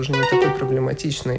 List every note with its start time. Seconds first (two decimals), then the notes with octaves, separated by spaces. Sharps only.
0.13 B4
0.23 A#5
0.32 F#4
0.42 G4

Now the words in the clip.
уже не такой проблематичной,